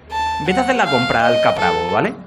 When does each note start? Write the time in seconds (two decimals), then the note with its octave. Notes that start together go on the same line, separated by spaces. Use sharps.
0.12 A5
0.48 F#5
0.86 F5
1.22 D#5
1.58 A4